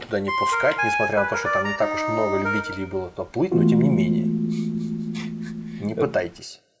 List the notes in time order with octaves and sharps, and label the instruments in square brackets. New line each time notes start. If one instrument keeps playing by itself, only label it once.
[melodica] C6
A#4
G#5
B4
A#4
D5
A#5
D#4
A#4
[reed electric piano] E3 G#3 A3 B3 F4 F#4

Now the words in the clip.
туда не пускать, несмотря на то, что там не так уж много любителей было туда плыть, но тем не менее. Не пытайтесь.